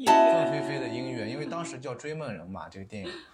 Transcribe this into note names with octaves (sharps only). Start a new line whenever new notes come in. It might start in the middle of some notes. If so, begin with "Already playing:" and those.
C#4 E4 F#4 D#5 A5